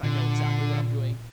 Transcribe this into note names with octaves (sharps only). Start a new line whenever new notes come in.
A#2 D3